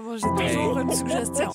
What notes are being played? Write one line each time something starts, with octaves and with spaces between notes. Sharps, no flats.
F2 C3 E3 B5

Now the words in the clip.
Moi, j'ai toujours une suggestion.